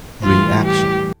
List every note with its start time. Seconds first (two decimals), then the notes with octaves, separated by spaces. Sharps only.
0.22 A2 E3 G3 F4
0.63 G4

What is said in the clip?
reaction，